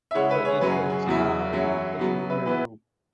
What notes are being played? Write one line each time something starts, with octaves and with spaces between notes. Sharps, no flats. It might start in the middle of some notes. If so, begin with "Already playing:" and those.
E5
C#3 G#3 E4 C#5 F#5
B4 E5
G#4 C#5
F#2 C#3 F#3 B4
G#4
G#4
E2 C#3 F#3 E4
F#2 F#3 C#4 E4
C#3 F#3 B3
B4 E5
E3 B3 E4 B4